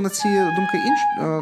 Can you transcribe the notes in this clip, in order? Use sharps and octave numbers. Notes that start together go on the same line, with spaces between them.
G#5